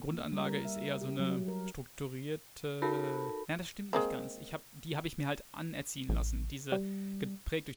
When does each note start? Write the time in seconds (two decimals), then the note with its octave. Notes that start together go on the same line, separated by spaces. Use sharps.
0.13 A#3
0.32 G3
0.46 A#4
0.65 E5
1.01 G4
1.19 F#3
1.48 A#4
2.82 D#4 F#4 A4 A#4 A5 B5
3.93 G#3 A#3 C4
6.09 A1
6.72 G3